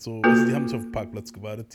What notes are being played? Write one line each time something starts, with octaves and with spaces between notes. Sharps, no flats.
A#3 F4 F#4 A4 B4